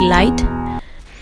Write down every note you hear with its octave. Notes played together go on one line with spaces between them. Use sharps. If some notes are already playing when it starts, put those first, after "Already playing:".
Already playing: E2 A#5
E2
B2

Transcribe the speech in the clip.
Light.